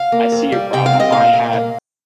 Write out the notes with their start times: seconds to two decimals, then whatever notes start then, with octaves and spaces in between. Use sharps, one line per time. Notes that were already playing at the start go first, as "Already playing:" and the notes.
Already playing: F5
0.12 A#3
0.32 F2
0.52 G3
0.73 C3 G5
0.86 F5
0.93 C4
1.00 D#5
1.12 A#2 F5
1.33 A#2
1.53 A#3